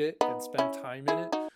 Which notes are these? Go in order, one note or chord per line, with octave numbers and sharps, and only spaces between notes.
B3 D#4
C#4 E4
E4 G#4
D#4 F#4